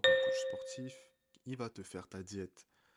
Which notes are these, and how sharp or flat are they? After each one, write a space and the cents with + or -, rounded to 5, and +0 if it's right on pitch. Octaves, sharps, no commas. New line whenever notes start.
C5 +10